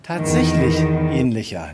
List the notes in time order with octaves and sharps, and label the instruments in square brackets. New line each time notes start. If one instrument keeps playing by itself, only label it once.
[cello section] E2 D#3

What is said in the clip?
tatsächlich ähnlicher.